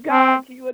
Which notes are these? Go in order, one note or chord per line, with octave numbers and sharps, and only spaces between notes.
C4